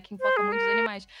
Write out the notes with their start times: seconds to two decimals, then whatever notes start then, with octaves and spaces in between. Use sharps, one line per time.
0.21 C5
0.37 G#4
0.52 A#4